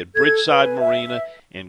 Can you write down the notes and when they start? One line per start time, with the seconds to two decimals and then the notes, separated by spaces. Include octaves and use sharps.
0.14 A4 G#6
0.49 B4 G#5
0.79 E5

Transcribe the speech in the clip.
at Bridgeside Marina in